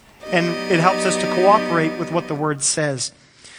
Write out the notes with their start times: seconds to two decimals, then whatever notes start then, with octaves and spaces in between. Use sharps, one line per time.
0.23 F#3 B3 D#4 G4 D5 D#5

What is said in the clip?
And it helps us to cooperate with what the word says.